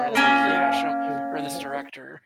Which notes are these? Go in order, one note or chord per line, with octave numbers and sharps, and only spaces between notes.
A#3 C#4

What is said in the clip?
out It's of like, yeah, show- curiosity, or this director.